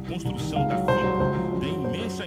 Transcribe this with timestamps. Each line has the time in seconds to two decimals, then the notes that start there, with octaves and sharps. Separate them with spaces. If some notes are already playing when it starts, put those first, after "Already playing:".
Already playing: C2
0.08 E3
0.25 C2
0.40 D#3
0.56 C#2 F5
0.72 F#3
0.88 C2 C5
1.04 F#3
1.20 C#2 C5
1.37 F3
1.52 F#2
1.68 F#3
1.84 F#2 C5
2.01 F#3